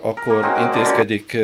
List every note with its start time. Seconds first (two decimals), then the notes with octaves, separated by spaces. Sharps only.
0.17 A#4
0.30 A#3
0.42 G#3 C4 C#4 F#4
0.55 D6
0.73 D3 D5
0.85 A#2 C#3 F#4 G#5